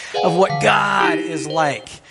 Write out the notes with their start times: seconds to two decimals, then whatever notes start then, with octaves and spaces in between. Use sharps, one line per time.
0.14 G#4 B4 D5 F5 F#5 G#5
0.49 D3 F5 B6
0.68 G#5 E6 F#6 G#6
1.00 D#4 E4 G4
1.50 C5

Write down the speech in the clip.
of what God is like.